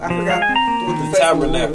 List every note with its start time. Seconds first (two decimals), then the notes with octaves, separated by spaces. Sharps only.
0.10 F3
0.29 G#3 F5
0.42 G#5
0.49 C4
0.56 A#5
0.68 A#3
0.87 D#3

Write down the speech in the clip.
I forgot what the, The festival tabernacle.